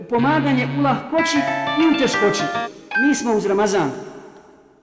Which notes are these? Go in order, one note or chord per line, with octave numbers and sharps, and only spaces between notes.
C#3
E4
C#3
A4
D5
F5
A5
G4
F4
A#3
G#5 G6